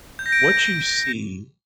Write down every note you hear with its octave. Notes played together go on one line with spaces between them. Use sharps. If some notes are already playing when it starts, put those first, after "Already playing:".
G6
A#6
D7